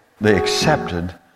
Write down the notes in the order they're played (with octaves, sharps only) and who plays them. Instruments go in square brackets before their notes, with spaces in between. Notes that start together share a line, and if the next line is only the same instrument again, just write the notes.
[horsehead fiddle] F#4 G#4
[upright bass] D#2 F3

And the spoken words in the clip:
They accepted